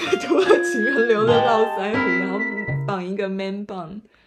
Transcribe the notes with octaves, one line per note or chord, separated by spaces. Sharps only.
F5
F4 G#6
G#3 G4 A5
C4 E4 A#4 B6
C#3